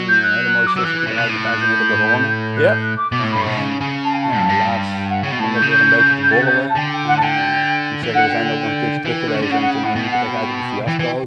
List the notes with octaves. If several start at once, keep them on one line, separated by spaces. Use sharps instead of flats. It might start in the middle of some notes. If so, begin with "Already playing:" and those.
Already playing: F#3
G6
F#6
D6
F#3 E6
E3 F#6
F#6
A2
B2 F#6
A2
F#6
G6
F#6
G6
F#6
D6
B2 D6
A2 C#6
G2 B5
C#6
B2
C#3
C#3
A5
G5
A5
F#2
G2
G5
F#5
C#3 G5
B2
A2 A5
G6
C#3
G6
G6
A6
F#6
G6
A5
D3 G5
G5
F#5
A5
D3 G5
E3
D3 F#5
G5
G5
G5
E3
D3
C#3
D3
C#3 F#5
F#5
G5
A2 F#5
B2 G5
F#5
G5
G5
E3
E3